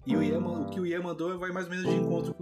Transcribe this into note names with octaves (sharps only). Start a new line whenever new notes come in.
G2 E3 A#3
C3 E3 A3 E4 G4